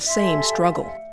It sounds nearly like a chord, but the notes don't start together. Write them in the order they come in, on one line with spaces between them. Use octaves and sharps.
E5 C6 G#5 A4